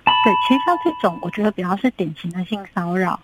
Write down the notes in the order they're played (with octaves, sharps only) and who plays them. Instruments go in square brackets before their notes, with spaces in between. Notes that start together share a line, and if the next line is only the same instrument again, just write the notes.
[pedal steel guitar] A5 B5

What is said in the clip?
对，其实像这种，我觉得比较是典型的性骚扰。